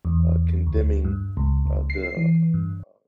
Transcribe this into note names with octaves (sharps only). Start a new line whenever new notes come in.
E2
D2
G2
C#2
C#2
C7
E3
G2